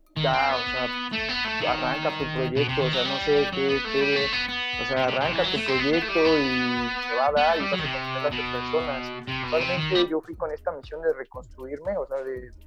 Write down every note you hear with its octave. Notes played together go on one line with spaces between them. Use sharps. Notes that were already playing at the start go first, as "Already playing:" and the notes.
D#3
C4
B3
A3
B3
A3
D#3
B2
C3
D#3
F#3
G3
F#3
B3
A3
G3
A3
B3
B3
C3
C3
C3
E3
F#3
A3
C4
B3
B3
A3
G3
B3
B3
A3
G3
F#3
D#3
C3
B2
C3
B2
C3
D#3
G3